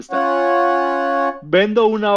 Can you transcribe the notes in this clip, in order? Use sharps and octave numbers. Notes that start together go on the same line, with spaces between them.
C#4 F4 C#5 F#5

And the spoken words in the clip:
está? Vendo una